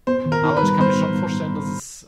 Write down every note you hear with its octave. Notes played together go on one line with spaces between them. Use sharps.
B3 C5
D#3
A#4
D#4
B4
G3
B3 C5